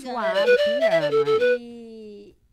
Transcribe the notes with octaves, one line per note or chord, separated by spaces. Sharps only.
E5
D5
B4
D5
E5
E5
D5
A4
A4
B4